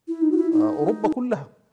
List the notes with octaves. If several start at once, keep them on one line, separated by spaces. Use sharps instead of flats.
E4
D#4
F#4
E4
D#4